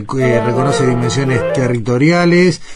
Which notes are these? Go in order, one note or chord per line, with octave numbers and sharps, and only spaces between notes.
A3 E5
D5
A4
F3 G4
A4
A#4
A4
E3 G4
A4
G4
A#4
C5
D5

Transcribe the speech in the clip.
eh, reconoce dimensiones territoriales,